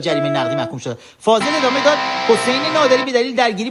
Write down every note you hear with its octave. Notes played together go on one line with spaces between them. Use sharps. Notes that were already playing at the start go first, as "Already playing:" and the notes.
E4
C4 E4